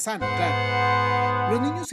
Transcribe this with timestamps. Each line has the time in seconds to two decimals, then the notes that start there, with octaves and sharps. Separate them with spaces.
0.21 G#2 B3 C5 F#5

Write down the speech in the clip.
sano, claro. Los niños